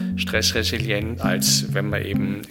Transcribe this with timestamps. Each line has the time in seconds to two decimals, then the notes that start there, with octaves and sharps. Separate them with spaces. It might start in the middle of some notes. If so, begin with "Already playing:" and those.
Already playing: F#3 A#3
0.11 F2
0.34 F2
0.57 F2
0.79 C3
1.02 F2
1.24 C#3 G#3 C4
1.47 C#3
1.69 C#3
1.92 F#2
2.14 C#3 G#3 C4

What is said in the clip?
stressresilient, als wenn man eben